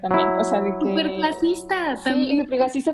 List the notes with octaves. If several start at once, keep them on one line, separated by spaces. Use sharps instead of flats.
F#3 E4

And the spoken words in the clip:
también. O sea, de que... Súper clasista también. Sí, clasista